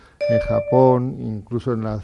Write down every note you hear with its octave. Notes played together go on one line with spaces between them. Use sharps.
D5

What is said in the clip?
en Japón, incluso en,